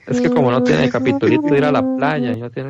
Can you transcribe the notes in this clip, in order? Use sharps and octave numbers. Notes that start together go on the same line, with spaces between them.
B3
C4
C#4
D#4
D4
C4
B3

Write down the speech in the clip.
Es que como no tiene el capitulito de ir a la playa, y no tiene